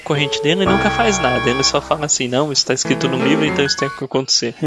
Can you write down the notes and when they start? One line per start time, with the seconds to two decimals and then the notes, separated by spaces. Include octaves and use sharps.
0.15 G#4 A4 C#5 G7
0.66 C2 G5 C#6 D6 F6 G#6
2.85 E3 A3
3.01 E3 F3
3.20 A3 C4 C#4 G4 A#4
3.46 F2 F#3 C7
3.65 F#6 G#6
3.79 C#6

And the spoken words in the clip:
corrente dele e nunca faz nada. Ele só fala assim, não, isso tá escrito no livro, então isso tem que acontecer.